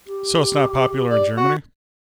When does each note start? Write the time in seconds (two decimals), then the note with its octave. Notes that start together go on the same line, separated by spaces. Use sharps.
0.07 G4
1.10 D5
1.37 F#4